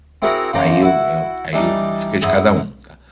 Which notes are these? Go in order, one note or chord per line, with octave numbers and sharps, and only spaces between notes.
C4 E4 F#4 G#4 A#4 B5
F#2 C#3 F3 A#3 G5 A#5
E4 F#4
E3 G3 D4 D#4
F#2 E4 G#4 G#5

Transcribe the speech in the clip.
Aí, eu, eu, aí fica de cada um.